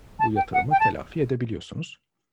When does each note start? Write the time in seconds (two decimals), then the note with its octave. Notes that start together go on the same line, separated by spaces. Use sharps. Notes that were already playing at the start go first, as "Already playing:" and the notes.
0.19 A5
0.36 G5
0.53 F#5
0.71 G5
0.79 A5